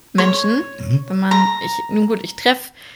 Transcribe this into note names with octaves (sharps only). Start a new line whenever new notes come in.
C#5
A#5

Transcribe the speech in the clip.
Menschen, wenn man, ich, nun gut, ich treffe,